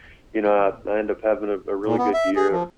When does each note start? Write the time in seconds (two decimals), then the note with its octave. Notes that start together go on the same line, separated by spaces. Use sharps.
1.86 A#2
1.98 B3
2.13 E5
2.36 G#4
2.52 F3